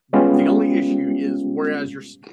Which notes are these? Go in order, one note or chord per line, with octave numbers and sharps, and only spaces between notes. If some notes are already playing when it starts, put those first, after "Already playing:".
G3 G#3 B3 C#4 F4 G4